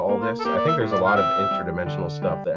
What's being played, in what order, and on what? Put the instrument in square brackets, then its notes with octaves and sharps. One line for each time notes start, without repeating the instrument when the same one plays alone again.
[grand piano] A#3
[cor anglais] F4
A4
[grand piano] A#3 [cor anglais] G4
[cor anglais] D5
E5
[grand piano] A2
[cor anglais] D5
F5
[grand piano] C4 [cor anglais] E5
[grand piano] G3
D3
G3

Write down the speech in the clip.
all this. I think there's a lot of interdimensional stuff that